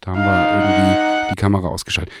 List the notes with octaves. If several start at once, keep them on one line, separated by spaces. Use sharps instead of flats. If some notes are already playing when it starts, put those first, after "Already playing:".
D#4 F5
F#5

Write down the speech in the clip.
Da haben wir irgendwie die Kamera ausgeschaltet.